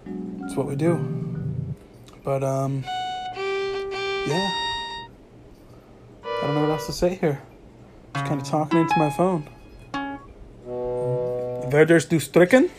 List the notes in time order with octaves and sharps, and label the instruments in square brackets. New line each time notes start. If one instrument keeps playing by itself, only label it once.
[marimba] F#3 G#3 B3 D4 F#4
C#4 F#5 F6
B2 D3
C3 D#3 A#3 G4 D#6 G6
F3
F#2 B2 D3 F#3
[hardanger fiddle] F#5
G4
G4
A#5
[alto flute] A#4 [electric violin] B4 [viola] D5
[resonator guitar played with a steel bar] C#3
E4
G#5
C#4
[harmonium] B2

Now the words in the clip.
That's what we do. But, um, yeah. I don't know what else to say here. Just kind of talking into my phone. Verders du Stricken?